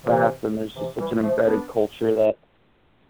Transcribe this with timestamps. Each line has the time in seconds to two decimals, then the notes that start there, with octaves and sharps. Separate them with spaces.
0.03 C3 E3
0.75 C3 E3
0.99 E3 G3
1.23 F3 A3
1.46 B3 D4